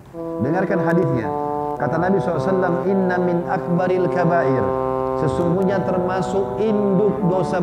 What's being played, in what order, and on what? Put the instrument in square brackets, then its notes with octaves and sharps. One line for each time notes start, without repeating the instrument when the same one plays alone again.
[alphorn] E3
E3
D3
B2
C3
B2
C3
C3
B2
C3
D3